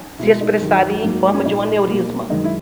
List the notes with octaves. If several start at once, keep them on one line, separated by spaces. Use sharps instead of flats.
B2 G#3 E4
D#4
F#2 D#3 F#3
G#2 F#3 A#3
C#4
A#2 A#3 D#4
B2 A#3
F#2 D#3 G#3 D#4
E4